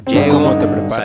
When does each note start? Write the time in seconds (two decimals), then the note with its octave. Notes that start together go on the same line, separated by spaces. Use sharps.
0.07 C4
0.15 G2 D3 G3 B3 C#4
0.30 D4
0.45 D#4
0.60 D4